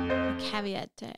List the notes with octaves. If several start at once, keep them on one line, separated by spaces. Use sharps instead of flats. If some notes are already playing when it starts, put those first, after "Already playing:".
Already playing: F2
C5 D#5